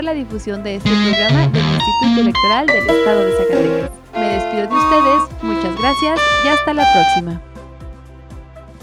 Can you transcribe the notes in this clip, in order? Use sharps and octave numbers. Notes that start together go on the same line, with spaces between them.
G#3
E5
C#3
D#2
A#5
A#3
C6
D5 B6
E4 A#4
E3 C4 C#4
A3 F4
D#4 C#6 D#6
E4
C#6
D5
G5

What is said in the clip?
la difusión de este programa del Instituto Electoral del Estado de Zacatecas. Me despido de ustedes, muchas gracias y hasta la próxima.